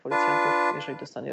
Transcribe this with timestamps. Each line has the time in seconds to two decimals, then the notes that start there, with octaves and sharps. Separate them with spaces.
0.11 D4 F4 B4